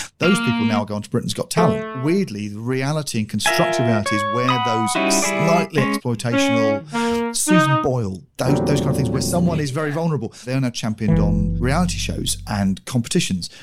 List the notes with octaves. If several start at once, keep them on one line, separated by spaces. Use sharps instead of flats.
A#3 F5
A3
F4 A#4 E5 G#5
C#5
F#5 B5 D#6
G3 C#4 D#4 E4 F#4
G3 E4 G#4 D5
G#3 C#4
C#4
A#3
D#4
E2 A#2 D3 F#3 G3 C4
F#1 E3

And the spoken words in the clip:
Those people now go on to Britain's Got Talent. Weirdly, the reality and constructive reality is where those slightly exploitational hmm. Susan spoil those those kind of things where someone is very vulnerable. They are now championed on reality shows and competitions.